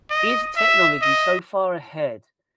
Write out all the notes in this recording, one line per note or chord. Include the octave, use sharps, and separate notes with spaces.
D#5
E5
D#5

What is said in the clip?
is technology so far ahead